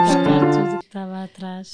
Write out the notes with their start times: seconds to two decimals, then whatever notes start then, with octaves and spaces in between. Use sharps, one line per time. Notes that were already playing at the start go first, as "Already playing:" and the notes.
Already playing: F3 A5
0.10 C#4
0.26 D3
0.42 F4